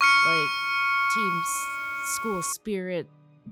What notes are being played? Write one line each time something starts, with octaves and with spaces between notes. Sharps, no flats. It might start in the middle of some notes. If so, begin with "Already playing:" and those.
C#6 F6 C#7